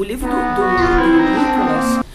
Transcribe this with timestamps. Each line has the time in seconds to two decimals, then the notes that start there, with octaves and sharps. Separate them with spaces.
0.22 B3 D#4
0.61 F#4
0.80 F4
0.99 C4 E4
1.18 D#4
1.37 D4
1.56 B3
1.75 A#3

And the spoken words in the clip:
o livro do, do, do Nicholas